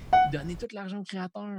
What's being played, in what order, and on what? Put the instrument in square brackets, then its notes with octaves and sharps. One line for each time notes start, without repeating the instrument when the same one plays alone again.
[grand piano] F#5